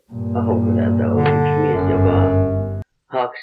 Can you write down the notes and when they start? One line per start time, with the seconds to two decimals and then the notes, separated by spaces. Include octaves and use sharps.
0.12 G2 A#2
1.16 D3
1.75 G1 F#2